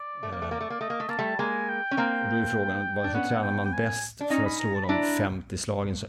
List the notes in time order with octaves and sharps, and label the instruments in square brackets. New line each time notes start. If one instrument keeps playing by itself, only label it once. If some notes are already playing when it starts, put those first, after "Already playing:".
Already playing: [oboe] D5
[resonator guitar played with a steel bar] A3
A#3
A3
A#3
A3
A#3
[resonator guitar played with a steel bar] A3 [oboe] D#5
[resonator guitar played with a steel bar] A#3
A3
[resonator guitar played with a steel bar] A#3 [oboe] A5
[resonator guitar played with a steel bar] G3 A3
[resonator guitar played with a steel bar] G#3 A#3 [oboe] G#5
[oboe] G5
[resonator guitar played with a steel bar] C#4
A#3 C4
D4
[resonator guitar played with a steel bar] B3 C#4 [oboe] F#5
[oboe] G5
G5
G#5
[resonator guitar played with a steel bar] D4
[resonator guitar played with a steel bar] C#4 D#4 [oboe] A#5
[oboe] B5
A#5
A5
B5
[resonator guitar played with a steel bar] D4 E4 [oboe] A#5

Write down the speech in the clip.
Eh, och då är frågan, hur tränar man bäst för att slå de 50 slagen så